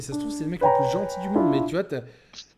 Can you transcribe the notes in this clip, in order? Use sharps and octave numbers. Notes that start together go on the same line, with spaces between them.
D4
B4 C#5 G5 G#5 A#5
D4 E4 F4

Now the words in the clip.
ça se trouve, c'est le mec le plus gentil du monde. Mais tu vois,